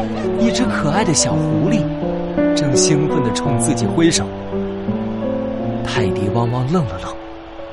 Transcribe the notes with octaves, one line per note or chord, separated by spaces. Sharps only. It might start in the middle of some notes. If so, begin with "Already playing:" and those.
Already playing: A2 A#3
F#3
G#2
B3
D#3
D4
F3
D4
F#3
B3
A#2
G3
G2
G3
A2
C4
A#2
F#3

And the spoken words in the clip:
一只可爱的小狐狸正兴奋的冲自己挥手。泰迪汪汪愣了愣，